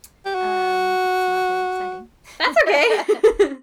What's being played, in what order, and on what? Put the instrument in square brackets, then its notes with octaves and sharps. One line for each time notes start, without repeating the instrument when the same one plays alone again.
[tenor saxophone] G4
F#4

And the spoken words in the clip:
Um, it's not very exciting. That's okay.